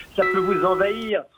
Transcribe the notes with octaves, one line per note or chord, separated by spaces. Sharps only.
F#4 E6 B6